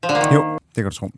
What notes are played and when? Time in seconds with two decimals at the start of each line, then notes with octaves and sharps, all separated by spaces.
0.03 F3
0.09 D3
0.15 A#3
0.21 D#3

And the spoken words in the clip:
Jo, det kan du tro.